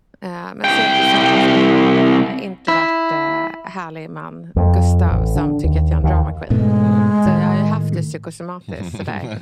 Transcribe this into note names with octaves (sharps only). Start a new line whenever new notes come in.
C2 G5
E4
F2
A1
D3
D#2
D#2
G#2 B2 G#3 A3
A2 D#3